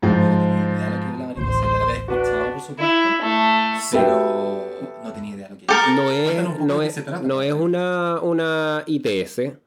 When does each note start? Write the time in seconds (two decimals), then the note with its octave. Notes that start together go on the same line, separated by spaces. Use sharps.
0.02 G#2 F3
1.37 A1 D2 C5
2.08 D4 F#4 B4 F#5
2.79 E4
3.21 A3
3.93 B3 F#4 G4 A4 E5 G5
5.68 G4 A4 A#4